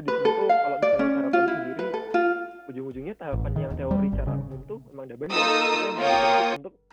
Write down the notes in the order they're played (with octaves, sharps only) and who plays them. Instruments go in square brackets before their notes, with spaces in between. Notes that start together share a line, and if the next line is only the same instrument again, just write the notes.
[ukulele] B4
A4
F5
D5
C#4
F4
E4
B4
A4
F4
[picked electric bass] A1
D#3
E1
G3
G#1
C#3
[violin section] A#3 D#4 F4 A4 D#6 E6
A#3 F4 C#5 G5 D#6